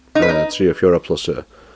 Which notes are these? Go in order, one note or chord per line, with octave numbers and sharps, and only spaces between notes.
D#4
B4
D#4